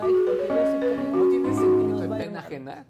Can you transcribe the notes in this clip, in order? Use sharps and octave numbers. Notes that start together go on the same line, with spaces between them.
F#4
G#4
B4
C#5
C#4 D#5
B4
C#4
F#4
G#2 D#4
F#4